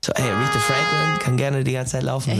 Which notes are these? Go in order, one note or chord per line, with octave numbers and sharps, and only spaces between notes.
G3 A#3 D#4 G4 G#4
G3 A#3 F4
C4 G4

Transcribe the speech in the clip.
So, hey, Aretha Franklin kann gerne die ganze Zeit laufen, Echt?